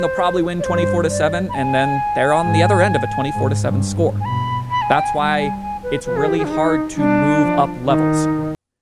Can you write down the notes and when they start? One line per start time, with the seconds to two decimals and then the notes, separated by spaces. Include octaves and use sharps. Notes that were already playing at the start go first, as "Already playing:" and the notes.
Already playing: C5
0.60 D5
0.64 G2 C5
1.09 D5
1.49 B5
1.55 G#5
2.44 G#2
3.35 G#2
3.65 G2
3.95 G#2
4.21 G#5
4.25 B2 B5
4.71 B5
4.82 G#5
4.93 G5
5.04 G#5
5.15 G3
5.38 G#5
5.61 G#5
5.83 B4
6.06 F3 B4
6.17 G#4
6.28 G4
6.38 G#4
6.45 D4
6.51 D#4
6.96 G3 D4
7.42 F3
7.86 D#3 D#4